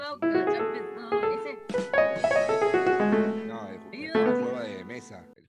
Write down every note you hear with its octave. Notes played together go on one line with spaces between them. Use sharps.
E4
F#4
G#4
A4
G#4
A4
B4
C#5
D#5
E5
C#5
D#5
A4
G#4
F#4
F#4
G#3
A3
A3
B3